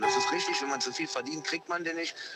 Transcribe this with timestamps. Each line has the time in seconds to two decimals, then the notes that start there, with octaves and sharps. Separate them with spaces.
0.02 G4 G#5 B5 B6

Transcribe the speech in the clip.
Das ist richtig, wenn man zu viel verdient, kriegt man den nicht.